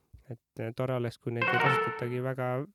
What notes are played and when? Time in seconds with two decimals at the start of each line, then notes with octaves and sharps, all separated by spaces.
1.42 C5
1.48 F#4
1.54 F#5
1.60 A#4
1.66 A4